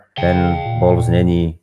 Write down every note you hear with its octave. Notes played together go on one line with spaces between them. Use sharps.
C#3 F5 G5
A#2